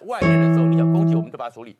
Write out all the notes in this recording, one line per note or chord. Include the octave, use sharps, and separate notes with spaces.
E3 C#5